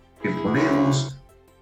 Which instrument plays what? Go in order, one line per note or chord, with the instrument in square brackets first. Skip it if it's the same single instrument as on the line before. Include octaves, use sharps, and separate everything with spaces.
[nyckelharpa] E4 G#4
[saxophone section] D2 F#3 E5